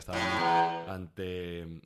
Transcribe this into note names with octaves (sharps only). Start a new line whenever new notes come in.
A2
A2
E2